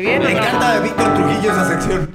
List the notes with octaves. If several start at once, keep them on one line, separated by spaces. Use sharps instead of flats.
E2 G#2 C3 E3 F#3
D#2 D4 B4 E5
G1 C#2 G2 D3 G4 E5
F#2 D#5 E5 F#5 G#5